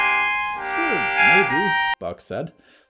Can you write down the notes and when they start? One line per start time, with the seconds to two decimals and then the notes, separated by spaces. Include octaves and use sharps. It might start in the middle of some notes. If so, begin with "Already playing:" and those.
Already playing: A#3 D4 G4 G#5 C6
0.52 A#3 D4 G4
1.17 F5 G#5
1.50 G5 A#5